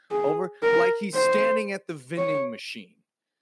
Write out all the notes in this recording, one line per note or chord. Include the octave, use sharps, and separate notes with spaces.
G#4
A#4
C5
C#5